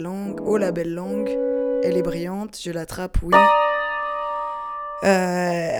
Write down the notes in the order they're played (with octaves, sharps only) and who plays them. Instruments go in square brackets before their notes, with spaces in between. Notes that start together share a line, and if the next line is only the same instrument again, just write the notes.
[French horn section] E3 G#3 A#3 D4
C#4 B4
[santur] D5 A#5 D#6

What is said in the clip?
langue. Oh, la belle langue. Elle est brillante. Je l'attrape, oui. Euh,